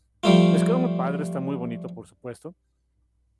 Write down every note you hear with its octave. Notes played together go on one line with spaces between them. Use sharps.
F3 G3 A3 F4